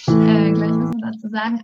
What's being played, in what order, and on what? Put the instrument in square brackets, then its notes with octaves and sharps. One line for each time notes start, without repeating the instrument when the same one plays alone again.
[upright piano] A2 E3 A3